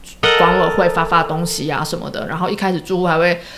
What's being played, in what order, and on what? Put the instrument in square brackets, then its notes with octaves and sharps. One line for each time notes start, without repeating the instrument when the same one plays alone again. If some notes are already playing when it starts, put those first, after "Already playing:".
[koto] A4 A#4 D#5 F#5